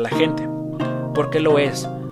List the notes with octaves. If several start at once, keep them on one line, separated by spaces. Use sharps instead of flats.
C3 D#3 A#3 D#4 A#4
C3 D#3 A#3 D#4 C5
C#5
C3 D#3 F#3 C4 D#5
F5
F5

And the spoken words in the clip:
la gente. ¿Por qué lo es?